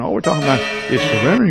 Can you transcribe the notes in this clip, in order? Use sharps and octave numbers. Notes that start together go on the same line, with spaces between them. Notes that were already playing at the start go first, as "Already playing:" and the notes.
D#5
C#3 G#3
D#2 D3 C#5